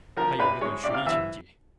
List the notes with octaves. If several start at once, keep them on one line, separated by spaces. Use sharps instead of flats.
F3 A#4
C3 B4
G#3 C#5
C3 D5
F5
E3 E5